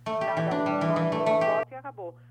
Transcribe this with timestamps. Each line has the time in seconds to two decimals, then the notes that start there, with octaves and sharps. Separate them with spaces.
0.06 A3
0.21 G4
0.37 E3
0.51 D4
0.66 G3
0.81 E3
0.96 E3
1.12 A3
1.26 A3
1.41 G4